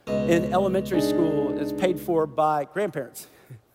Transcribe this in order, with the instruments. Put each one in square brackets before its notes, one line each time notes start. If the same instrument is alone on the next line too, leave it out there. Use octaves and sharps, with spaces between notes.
[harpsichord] C#2 B2 D#5
[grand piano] D4 D#4 G#4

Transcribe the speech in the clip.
in elementary school is paid for by grandparents.